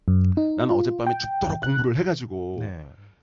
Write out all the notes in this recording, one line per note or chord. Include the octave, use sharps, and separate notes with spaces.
F#2
D#4
F4
G5
F#6